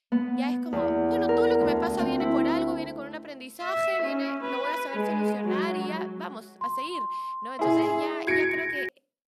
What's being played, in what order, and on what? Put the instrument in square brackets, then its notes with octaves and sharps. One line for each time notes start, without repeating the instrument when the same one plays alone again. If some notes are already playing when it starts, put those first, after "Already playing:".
[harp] B3
E2
A#4
D2
C4
E4
[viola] E5
C#4
B4
G#3
F#3
[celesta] C6
[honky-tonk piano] E4 G#4
[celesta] F#4 A#6 [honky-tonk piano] G#6 C#7 D7